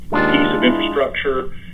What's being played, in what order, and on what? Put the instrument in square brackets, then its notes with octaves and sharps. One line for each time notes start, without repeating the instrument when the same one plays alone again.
[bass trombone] D#2 [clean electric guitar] G#3 D4 F4
[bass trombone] E4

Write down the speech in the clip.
piece of infrastructure,